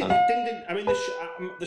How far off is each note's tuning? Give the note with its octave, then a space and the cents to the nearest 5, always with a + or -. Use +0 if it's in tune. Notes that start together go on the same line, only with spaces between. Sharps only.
F5 +40
B4 +10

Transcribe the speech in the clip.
and- it didn't, didn't. I mean, the sh- um, the